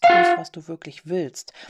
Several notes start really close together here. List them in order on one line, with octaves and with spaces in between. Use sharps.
F5 F#5 F4